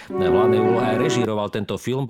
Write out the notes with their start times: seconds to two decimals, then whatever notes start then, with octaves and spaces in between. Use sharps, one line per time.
0.10 G3 F#4
0.28 B2
0.46 B2
0.65 G3
0.82 B2
1.01 E4